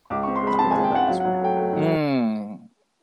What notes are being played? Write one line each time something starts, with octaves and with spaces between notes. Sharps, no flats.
C#2 D6
C#6
C4
C6
G#3 B5
C4 A5
G#5
C#2
G5
C#2 F#5
F#3 F5
F#5
F#3
A3 G5
A3
F#3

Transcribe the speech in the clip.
なくならないですよね。うん。